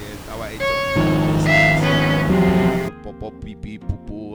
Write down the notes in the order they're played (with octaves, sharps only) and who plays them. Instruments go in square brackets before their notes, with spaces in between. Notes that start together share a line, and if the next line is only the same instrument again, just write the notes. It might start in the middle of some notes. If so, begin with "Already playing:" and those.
[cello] C#5
[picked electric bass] G#1 D#3 F3
[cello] E5 F5
B3 C#4
[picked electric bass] E2 F#3 [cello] C3 F3